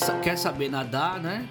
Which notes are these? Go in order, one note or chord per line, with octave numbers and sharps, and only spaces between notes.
F3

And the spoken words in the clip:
quer saber nadar, né?